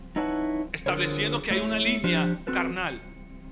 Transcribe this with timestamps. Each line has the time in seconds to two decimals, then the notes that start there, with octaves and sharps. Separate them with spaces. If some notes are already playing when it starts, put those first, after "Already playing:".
0.16 D#4 E4 B4 C#5 F#5 A5
0.86 D3 F4 G#4 A#4 C5 C#5
1.51 A3 E4 C#5
2.04 F3 D4 G4 C5 D5
2.47 C4 F#4 A4 B4